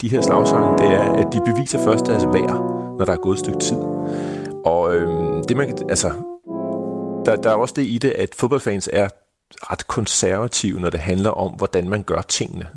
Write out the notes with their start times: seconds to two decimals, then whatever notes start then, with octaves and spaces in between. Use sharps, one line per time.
0.15 F#2 C#3 E3 G#3 B3 C4
0.55 D4
0.94 E4
1.33 F4
1.72 B2 F#3 B3 E4
2.12 D#4
2.52 F4
2.91 F#4
3.31 G2 D3 F3 A3
4.10 G4
4.89 G#2 D#3 F#3 B3 G#4
5.68 G4
6.07 F4
6.47 A2 F3 G#3 C4 E4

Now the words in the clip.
de her slagsange, det er, at de beviser først deres værd, når der er gået et stykke tid. Og øh, det man, altså, der, der er også det i det, at fodboldfans er ret konservative, når det handler om, hvordan man gør tingene.